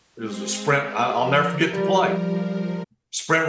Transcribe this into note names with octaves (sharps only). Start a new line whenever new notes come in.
G#3 C4
G#4 B4 D5
F3 A#4
G3